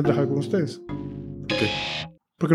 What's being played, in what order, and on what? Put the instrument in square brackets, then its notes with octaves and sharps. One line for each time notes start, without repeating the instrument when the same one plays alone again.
[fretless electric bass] A2 C3 G3 [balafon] A#3 [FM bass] F4
[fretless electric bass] G1 C#3 [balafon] D4
[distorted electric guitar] D#2 G#5 [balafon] D#4 C5 C#5